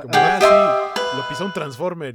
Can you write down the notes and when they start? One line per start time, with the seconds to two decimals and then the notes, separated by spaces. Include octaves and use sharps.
0.13 G4 G#4 F#5 G5
0.41 G4 D#5 E5 C6
0.96 B4